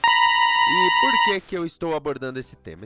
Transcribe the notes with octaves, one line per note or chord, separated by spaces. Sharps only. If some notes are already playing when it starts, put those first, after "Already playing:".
A#5 B5